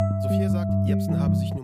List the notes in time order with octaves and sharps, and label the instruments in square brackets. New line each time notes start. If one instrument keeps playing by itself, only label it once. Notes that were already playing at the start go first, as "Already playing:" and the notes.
Already playing: [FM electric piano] G2 E5
G2
G3
G2
G2
G3
E3
G2